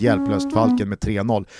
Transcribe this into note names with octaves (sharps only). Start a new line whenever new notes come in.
C#4
D#4
B3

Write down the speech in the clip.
hjälplöst Falken med 3-0.